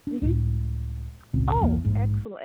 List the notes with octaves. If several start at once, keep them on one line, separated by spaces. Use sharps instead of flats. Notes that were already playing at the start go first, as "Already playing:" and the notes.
D4
C#2 A2
G#1 C#2 A#2 C4
B1 E2 E3 A#3
A#1 G#2